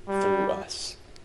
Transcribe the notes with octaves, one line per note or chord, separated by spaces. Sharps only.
G3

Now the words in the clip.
through us